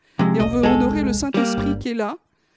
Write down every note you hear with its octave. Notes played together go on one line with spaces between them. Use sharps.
C3 F3 G#3
D#1 B1 D#5
G#3 G#4 A4
G3 A#3
G1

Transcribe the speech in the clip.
Et on veut honorer le Saint-Esprit qui est là.